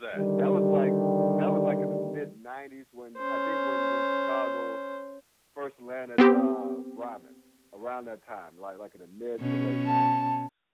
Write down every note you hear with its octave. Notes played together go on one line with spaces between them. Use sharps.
D3 D#3 G3
C#4 C5
B3 C4 G4
B2 C#4
A5